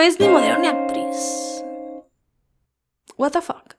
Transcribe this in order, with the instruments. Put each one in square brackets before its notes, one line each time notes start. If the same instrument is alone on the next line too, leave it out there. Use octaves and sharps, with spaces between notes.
[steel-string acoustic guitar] C#4 D#4 C5 F5